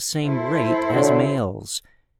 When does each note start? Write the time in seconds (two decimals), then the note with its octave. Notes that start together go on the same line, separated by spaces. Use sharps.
0.24 E4 A4 C5
0.94 D3 F#4 C#5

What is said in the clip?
same rate as males.